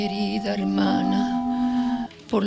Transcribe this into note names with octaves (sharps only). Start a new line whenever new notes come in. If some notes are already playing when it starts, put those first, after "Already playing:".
Already playing: F5 G5
G3
G3
D4
B3 F5 G5
B3
B3
B3
A#3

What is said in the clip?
herida, hermana, por